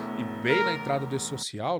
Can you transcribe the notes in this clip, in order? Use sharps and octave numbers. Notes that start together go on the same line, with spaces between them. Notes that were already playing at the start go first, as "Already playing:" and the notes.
Already playing: E1 E2 E3 A3
A#4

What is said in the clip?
e bem na entrada do E-Social,